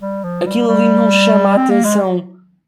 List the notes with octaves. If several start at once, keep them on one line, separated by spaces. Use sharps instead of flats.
G3
F3
G3
G3
C4
A#3
G#3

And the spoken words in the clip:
aquilo ali não chama a atenção.